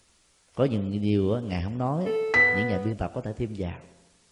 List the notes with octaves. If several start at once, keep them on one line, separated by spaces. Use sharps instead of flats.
A4
B3 B6